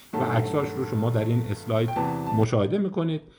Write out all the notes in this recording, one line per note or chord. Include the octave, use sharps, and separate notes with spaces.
G2 D#3 F#3 A3 A5
G5
E2 C3 E3 B3 A5
A5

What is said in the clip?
و عکساش رو شما در این اسلاید مشاهده می‌کنید.